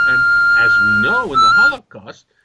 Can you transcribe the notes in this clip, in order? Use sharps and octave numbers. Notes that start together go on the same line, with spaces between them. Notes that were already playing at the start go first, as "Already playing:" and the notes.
Already playing: F6
E6
F6